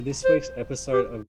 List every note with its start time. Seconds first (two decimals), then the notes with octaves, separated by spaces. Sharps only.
0.24 C5
0.93 G4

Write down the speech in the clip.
this week's episode of